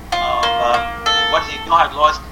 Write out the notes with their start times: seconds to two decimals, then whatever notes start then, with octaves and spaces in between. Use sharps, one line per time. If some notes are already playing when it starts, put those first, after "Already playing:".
0.12 F4
0.43 A#3
0.74 A#3
1.06 A4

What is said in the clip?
of uh, what the Noahide laws